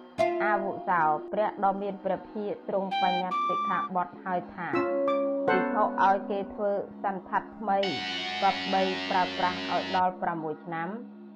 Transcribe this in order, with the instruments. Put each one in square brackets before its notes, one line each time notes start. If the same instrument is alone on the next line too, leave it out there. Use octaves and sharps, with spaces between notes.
[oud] F4 E5 F5
[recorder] G5
D6
[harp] C#4 B6 [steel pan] F4 E6
[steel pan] D6
[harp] B3 F#4 [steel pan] A4 C5 F#5
[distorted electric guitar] F#2 F#5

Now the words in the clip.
អាវុសោព្រះដ៏មានព្រះភិយទ្រង់បញ្ញត្តិសិក្ខាបទហើយថាភិក្ខុឲ្យគេធ្វើសន្ធដ្ឋថ្មី គប្បីប្រើប្រាស់ឲ្យដល់6ឆ្នាំ